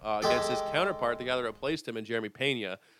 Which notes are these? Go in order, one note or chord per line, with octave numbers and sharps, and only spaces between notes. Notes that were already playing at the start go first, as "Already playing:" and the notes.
G#3 G4 A4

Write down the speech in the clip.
uh, against his counterpart, the guy that replaced him, in Jeremy Pena.